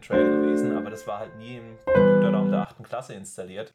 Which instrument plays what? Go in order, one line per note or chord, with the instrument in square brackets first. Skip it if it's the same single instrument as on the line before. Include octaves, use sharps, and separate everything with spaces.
[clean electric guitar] A3 D4 F#4 [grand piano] C5
[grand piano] C5
[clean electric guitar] E3 G3 B3 [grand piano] B4